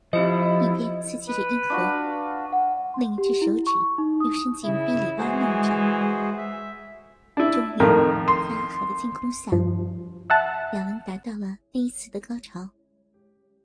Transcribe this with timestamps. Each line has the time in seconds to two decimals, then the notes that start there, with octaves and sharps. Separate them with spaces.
0.13 F3 C4 E4 G4 C5 D#5
1.28 B4
1.70 D4 F4 F#4
2.53 F#5
2.94 C6
3.18 G4
3.42 E4
3.67 C#6
3.98 D#4
4.20 D#6
4.64 C#3 E4
5.19 E3 G#3 F#4 G#4 C5
6.38 E5
7.37 D4 E4
7.80 F2 A2 D#3 A#4
8.28 C6
9.52 G2 F3
10.30 E5 F#5 A5